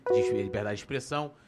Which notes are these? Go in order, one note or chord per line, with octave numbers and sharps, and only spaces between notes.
F#4 B4